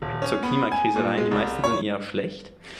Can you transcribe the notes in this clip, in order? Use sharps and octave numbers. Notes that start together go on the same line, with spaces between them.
D#1
C#4
B3
G#5
A#2
G#3
C2
C#5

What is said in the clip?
zur Klimakrise rein. Die meisten sind eher schlecht.